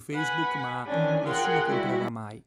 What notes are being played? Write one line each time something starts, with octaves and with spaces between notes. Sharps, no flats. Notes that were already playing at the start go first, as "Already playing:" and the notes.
B4 F#5 G#5 B5
D#3 E3 C#4 D4 G#5
F4 G#4 A#4 F#5 G5 C6
G3 G#3 E4 F#4